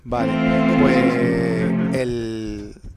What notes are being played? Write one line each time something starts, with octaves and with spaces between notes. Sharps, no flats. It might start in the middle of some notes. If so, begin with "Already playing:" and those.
E3 A3 C4 F4
C3 F3 A3 C#4